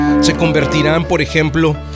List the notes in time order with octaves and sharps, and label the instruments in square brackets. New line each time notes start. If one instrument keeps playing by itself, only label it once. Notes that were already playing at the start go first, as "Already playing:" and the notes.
Already playing: [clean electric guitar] D3
D2
D2
F3